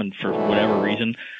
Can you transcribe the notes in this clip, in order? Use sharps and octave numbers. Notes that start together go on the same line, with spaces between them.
G#2 B2 D3 E3 F#3 A3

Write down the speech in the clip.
And for whatever reason,